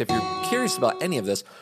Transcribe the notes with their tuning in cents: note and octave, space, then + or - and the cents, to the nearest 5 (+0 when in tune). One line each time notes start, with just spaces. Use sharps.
F#4 +15